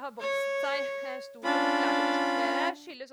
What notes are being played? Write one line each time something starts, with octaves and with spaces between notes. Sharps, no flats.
C#5
C#4 D4 F4 B5